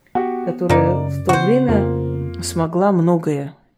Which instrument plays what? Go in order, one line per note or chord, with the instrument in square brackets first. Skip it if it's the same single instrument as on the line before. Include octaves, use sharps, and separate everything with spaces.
[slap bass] B3 [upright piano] F#4 G4
[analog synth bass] F#2 [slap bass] C#3 [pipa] A#3 D#4 [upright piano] D5
[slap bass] C#3 B3 [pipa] F#4 C5
[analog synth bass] F2 [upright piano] A#3 F4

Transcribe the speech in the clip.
которая в то время смогла многое,